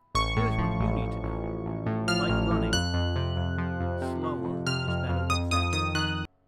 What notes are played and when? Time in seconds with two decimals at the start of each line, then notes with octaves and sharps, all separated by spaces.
0.15 A1 C#6
0.37 A2
0.58 F3
0.80 A1
1.01 A1
1.23 A1
1.43 A1
1.66 A1
1.86 A2
2.08 F3 F6
2.29 A1
2.51 A2
2.73 F2 F#6
2.94 F2
3.16 C3
3.37 F2
3.58 F3
3.80 F2
4.02 C3
4.24 F3
4.45 F2
4.67 C3 F6
4.88 F2
5.09 F2
5.30 F2 D#6
5.51 F2 D#6
5.73 D#3 D#6
5.95 D#3 F#6